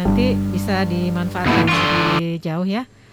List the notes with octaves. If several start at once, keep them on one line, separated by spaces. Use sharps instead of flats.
G1 G2
D#2 A2 B3 E4
D3 F4 C#6 D#6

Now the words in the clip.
nanti bisa dimanfaatkan lebih jauh ya,